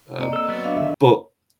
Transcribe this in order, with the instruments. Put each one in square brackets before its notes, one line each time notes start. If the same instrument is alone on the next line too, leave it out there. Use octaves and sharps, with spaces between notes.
[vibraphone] A#3 D5 D#5 [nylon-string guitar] C4
[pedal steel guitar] A4 E6
F#3 B3 D5
[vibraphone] D4 D#5 F5
[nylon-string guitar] D3 D#3 E5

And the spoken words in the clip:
Um, but